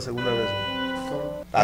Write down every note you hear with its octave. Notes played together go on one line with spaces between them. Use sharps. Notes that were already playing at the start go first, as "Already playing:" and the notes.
G3 B4
C4
D4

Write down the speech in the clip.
segunda vez. güey. Cabrón. A